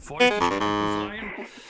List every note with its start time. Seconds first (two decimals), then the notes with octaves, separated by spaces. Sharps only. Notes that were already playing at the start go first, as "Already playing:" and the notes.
0.20 B3
0.30 G#3
0.40 F2
0.50 G2
0.60 G#2